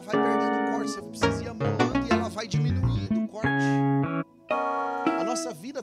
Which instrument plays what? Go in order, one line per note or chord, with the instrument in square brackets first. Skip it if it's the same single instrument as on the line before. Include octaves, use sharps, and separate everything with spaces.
[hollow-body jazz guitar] C#2 C#3 A3 [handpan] G#4 [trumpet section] A#4 F#5 [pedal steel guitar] D5
[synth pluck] D#2 G#2 E3 C#4 A#4
G#2 C#3
A#2 B3 D4 F#4 D6
B1 C#4
F#2 A3 F4 E6
[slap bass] D3
F#2
A#1
G2
A3
[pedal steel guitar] C#3 C#4 G#5
E3 C#4
[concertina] B3 C#4 A#4 [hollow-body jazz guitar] D#5 [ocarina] C#6
[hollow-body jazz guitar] E4 [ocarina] E5